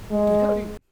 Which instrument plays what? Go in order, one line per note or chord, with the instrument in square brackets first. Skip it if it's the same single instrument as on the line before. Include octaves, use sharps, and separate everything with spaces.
[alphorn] G#3